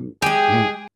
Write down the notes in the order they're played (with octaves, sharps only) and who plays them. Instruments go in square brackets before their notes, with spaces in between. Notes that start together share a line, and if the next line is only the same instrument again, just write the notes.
[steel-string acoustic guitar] G#3 G#5 [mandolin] G4 [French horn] G#4